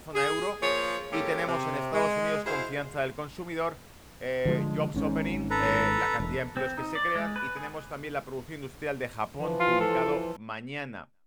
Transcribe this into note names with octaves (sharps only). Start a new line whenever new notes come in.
G#4
F3 A#3 G#4 C#5
G#3 A#3 C#4 G4 A4
C3
G#3
E4 F#4 G#4 C5 F5
D3 F3 G#3
G#1 G#2 C#4
A4 B4 A#5
E1
C4
D#4
D5
G#3
B4
G#4
E3 F3
F4
A4